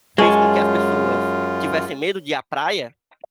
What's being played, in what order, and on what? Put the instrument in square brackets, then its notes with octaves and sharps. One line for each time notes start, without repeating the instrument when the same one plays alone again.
[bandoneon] F#2 F4 [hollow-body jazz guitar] G#3 [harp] C#5 G#5 A5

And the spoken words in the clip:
fez com que as pessoas tivessem medo de ir à praia,